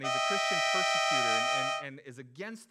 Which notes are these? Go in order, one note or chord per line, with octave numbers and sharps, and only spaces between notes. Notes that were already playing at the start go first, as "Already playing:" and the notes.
D#5 E5 G5